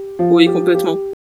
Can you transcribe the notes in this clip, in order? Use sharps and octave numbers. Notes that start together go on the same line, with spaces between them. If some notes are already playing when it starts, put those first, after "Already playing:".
Already playing: G4
F3
G4
G4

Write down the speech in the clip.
Oui, complètement.